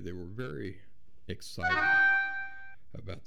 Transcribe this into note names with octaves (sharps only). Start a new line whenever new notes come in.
F#5
F#4
D#4
G5